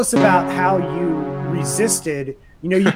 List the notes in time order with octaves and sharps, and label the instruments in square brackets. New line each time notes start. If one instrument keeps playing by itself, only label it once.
[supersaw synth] C#3 F#3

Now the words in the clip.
us about how you resisted. You know, you